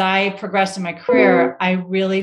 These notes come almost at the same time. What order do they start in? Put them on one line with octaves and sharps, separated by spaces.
B4 C4 F#4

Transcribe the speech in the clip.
I progressed in my career, I really